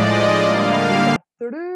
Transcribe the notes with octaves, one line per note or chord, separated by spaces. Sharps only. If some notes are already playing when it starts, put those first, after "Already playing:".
Already playing: A2 F3 G#3 D5 D#5
D3 G3 A#3 F5